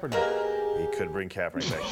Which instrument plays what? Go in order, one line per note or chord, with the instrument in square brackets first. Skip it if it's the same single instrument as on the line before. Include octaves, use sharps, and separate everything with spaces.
[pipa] B2 A#3 A#4 [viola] G4 [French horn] G#4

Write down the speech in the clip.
Kaepernick. He could bring Kaepernick back.